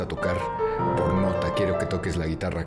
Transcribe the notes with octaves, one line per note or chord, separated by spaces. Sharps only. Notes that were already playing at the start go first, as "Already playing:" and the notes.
Already playing: D2 G3
D5
C5
A#4
A4
F1 F2 C3 G3 A#4
C5
D5
C5
D5
E5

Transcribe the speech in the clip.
a tocar por nota, quiero que toques la guitarra